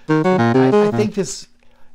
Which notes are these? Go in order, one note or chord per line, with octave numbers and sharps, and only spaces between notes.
D#3
F#3
A#2
C3
G#3
A#2